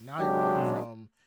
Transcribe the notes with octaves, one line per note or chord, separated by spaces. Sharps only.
G#1 F#3 G#3 D4 G4